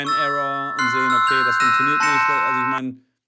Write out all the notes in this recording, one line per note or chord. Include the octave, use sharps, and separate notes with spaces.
C#6 E6 A6
C6 F6 F#6 C7
E6
F#6 G6 F7
E6 F#6 A#6 D#7 E7
A5 C6 G6 A#6 C#7 E7